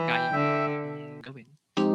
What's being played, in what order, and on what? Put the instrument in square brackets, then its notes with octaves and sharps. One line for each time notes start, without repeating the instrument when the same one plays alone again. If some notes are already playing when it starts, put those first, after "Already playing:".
Already playing: [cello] E3
[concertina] G5
[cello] D3 [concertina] E5